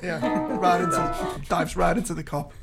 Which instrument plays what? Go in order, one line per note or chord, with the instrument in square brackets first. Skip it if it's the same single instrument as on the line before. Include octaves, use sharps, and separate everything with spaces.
[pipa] B3 D4 A4 [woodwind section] D#4
[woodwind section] A2
[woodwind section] C2 [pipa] D5
[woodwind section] E4 E6
[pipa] F4 A4 B4
[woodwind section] D4 D#4 F#4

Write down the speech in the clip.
Yeah, right into dives right into the cop.